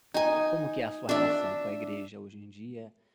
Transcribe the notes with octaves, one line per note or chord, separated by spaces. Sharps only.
D#4 G#5
D4 E5